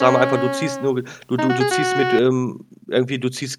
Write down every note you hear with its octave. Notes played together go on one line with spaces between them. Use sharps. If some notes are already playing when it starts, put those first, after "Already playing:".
Already playing: C#4
D#4
F#4
G#4
F#4